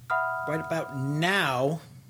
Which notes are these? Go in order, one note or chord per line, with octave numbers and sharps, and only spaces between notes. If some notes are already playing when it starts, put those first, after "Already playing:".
E5 F#5 B5 D#6 F6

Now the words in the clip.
right about now